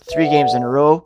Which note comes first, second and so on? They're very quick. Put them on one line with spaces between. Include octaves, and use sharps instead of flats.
B4 E5 D5 A4 F#5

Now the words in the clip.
three games in a row,